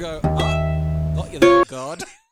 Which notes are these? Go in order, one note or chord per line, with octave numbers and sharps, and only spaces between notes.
D#2
E5
F4 C#5